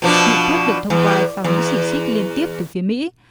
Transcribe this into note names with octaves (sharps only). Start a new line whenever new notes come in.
B2 F3 D4
E2
E2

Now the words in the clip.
Nghị quyết được thông qua sau những chỉ trích liên tiếp từ phía Mỹ.